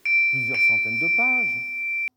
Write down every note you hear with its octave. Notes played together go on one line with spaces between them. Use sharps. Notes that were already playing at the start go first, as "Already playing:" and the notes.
D7
D7